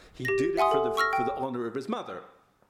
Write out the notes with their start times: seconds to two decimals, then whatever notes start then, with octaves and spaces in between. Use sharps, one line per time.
0.25 G4 A#6
0.57 E5 F#5 G#5 C6 D#6
0.71 A4
0.97 C#6 E6 F6 A#6
1.13 G5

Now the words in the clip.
He did it for the, for the honor of his mother.